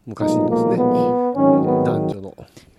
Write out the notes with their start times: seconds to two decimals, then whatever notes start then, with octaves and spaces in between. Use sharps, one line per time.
0.19 B1 A#2 F3 G#3 D#4
0.48 A#3
0.77 B3
1.34 G#1 G#2 D#3 F#3 C#4
1.64 B3